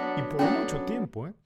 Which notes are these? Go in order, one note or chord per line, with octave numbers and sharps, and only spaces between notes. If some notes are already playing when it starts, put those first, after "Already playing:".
Already playing: F#3 B3 D4 A4
F#3 B3 C#4 D4 A4